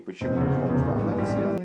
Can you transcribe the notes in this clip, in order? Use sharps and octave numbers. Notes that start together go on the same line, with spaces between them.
F1 C4
E2 C#3
F1
E2 C#3
A1 B3
G3
G2 E3
G#3
A1 G3
E3